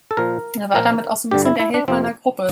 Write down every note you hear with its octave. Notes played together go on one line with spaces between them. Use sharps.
A4
A#2 F3 A#4
A#2 F3 A#4
G2 D3 G3 G4
E4
E4
D4
F2 C3 F3 C4